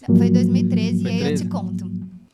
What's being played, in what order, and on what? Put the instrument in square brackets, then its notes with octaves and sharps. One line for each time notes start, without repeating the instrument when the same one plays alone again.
[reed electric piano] G#2 F3 F#3 A#3